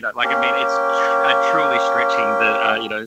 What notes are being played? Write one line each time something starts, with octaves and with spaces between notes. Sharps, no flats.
A#3 C#4 G4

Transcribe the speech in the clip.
know, like I mean, it's tr- uh, truly stretching the uh, you know